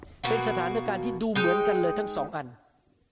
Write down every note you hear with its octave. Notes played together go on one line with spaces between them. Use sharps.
B2 A#3 F#4
G#3 D#4 G5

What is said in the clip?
เป็นสถานการณ์ที่ดูเหมือนกันเลยทั้งสองอัน